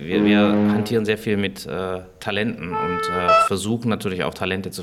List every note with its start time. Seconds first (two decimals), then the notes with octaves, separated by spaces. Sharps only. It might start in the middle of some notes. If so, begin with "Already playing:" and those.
0.10 G#2
2.72 A4
3.28 E5